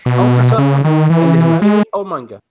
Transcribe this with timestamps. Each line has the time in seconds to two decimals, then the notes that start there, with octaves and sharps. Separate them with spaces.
0.06 B2
0.58 C#3
0.84 D#3
1.10 E3
1.62 G#3